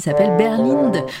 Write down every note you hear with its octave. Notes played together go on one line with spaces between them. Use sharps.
D3
C3
D3
C3